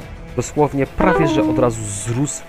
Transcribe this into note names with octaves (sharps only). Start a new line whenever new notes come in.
D#4
B4
G4
E4
D#4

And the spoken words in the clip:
dosłownie prawie, że od razu zrósł